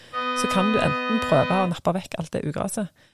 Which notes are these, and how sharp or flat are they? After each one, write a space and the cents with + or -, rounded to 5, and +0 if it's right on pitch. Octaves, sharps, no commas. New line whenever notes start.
B3 +25 D#5 +0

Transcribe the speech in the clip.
så kan du enten prøve å nappe vekk alt det ugraset,